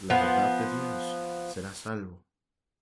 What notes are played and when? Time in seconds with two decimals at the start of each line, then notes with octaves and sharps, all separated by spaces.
0.10 F3 B3